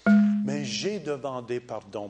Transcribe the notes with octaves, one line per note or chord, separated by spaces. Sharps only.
G#3